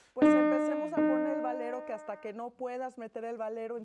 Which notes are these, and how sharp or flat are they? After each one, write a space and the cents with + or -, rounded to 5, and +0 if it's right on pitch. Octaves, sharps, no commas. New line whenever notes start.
D#4 -45
D#4 -30